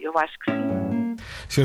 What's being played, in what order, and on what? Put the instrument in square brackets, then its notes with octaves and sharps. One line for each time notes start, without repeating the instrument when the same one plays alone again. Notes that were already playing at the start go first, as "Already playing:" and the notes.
[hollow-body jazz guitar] A2 C#4 E4 [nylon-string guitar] E5
[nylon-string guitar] E2 G2 F#3
A#3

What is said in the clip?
Eu acho que sim. Sr.